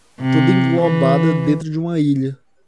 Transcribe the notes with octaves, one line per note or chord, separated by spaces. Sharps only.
C3
E3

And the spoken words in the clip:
toda englobada dentro de uma ilha.